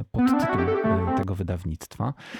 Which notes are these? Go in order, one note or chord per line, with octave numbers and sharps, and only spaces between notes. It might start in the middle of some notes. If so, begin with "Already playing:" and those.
B3
C4
D4
E4
F#4
G4
A4
G4
A3
C4